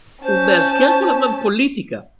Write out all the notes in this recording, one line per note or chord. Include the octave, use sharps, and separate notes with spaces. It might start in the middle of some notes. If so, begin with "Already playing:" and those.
C#4 C5 A5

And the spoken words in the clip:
הוא מאזכר כל הזמן פוליטיקה.